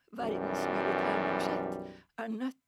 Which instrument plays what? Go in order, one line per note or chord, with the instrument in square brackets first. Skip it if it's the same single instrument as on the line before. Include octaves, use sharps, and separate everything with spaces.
[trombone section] B1 F#2 E3 G3